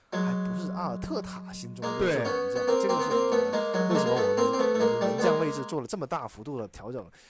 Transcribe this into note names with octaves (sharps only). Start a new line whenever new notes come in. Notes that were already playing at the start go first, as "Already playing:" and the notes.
F#3 G#3
G#3 A#3
B3 C#4
B3
A#3 C4
A#3 C4
B3
A#3 C4
A3 B3
G#3 A#3
F#3 G#3
A3
G#3 A#3
A#3
A3 B3
A#3 C4
C4
A3 B3
A3
G#3 A#3
G3 A3
B3
G#3 A#3